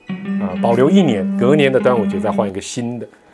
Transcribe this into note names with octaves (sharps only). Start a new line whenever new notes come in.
F#3
G3
G#3
F#3
G3
F#3
G3
G#3
G3
G#3
G3
G#3
G3
G3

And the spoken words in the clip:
啊保留一年，隔年的端午节再换一个新的。